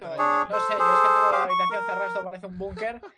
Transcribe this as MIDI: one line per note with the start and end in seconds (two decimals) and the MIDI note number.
0.18 0.42 62
0.18 0.42 68
0.18 0.42 73
0.52 0.77 69
0.52 0.77 72
0.79 1.31 68
0.79 1.31 69
0.79 1.31 72
1.32 1.44 67
1.32 1.44 68
1.32 1.44 72
1.32 1.44 77
1.49 1.69 85
1.70 2.21 70